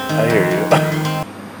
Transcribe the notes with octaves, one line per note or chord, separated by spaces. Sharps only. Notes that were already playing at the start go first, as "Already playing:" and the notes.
Already playing: C4 G#4
D#3
F2
F2
D#3
D#3
C4